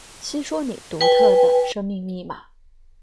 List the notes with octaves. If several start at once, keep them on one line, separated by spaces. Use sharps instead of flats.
B4 G5 G#5